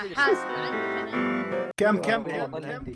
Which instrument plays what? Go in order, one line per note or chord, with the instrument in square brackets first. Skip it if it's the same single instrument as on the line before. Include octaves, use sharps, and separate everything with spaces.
[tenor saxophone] F3 [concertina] C4 D#4 F#4
[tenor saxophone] B2
[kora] A2 A3 G#4 [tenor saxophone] G3
[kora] G2 F3 G5 [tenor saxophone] E3 [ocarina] B3 [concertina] D5 F5 C#6
[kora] F#3 A#3 [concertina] D#4 D5 [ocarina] C5